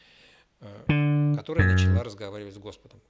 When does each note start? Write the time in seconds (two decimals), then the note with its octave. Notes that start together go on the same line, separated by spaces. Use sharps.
0.89 D3
1.59 F#2